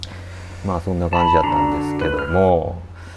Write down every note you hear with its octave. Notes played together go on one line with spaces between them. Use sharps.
A5 B5
D3 D4 F#4 A#5
B4
F6